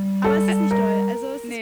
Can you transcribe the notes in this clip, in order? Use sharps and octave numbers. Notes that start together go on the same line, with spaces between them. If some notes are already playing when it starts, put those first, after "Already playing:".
Already playing: G3
A4
A#4